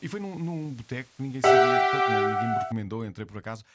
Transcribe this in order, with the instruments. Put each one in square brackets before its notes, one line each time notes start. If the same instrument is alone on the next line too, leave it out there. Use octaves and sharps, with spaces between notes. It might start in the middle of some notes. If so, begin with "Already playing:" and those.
[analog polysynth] G4 [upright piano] E5 [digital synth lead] F#5